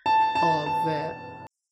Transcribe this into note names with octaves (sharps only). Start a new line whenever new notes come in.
A5
A5
A5